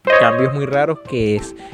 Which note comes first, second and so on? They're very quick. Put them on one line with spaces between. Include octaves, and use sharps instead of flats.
C5 D#5 C#5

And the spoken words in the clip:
cambios muy raros, que es